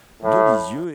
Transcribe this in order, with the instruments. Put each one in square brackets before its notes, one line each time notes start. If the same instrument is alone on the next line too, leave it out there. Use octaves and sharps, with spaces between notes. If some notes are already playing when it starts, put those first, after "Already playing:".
[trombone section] A2